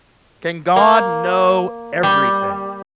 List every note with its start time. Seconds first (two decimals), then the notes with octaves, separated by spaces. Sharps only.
0.76 A#3
2.03 G3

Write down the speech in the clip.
Can God know everything?